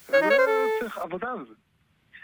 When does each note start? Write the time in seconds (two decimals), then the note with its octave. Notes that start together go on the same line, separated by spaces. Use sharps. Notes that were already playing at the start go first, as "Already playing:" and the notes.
0.13 C#5
0.21 D#4
0.30 C#5
0.38 C5
0.46 A4